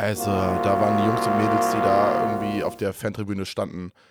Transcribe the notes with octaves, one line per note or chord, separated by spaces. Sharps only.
C2 A#3 F4 F#4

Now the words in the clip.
Also, da waren die Jungs und Mädels, die da irgendwie auf der Fantribüne standen,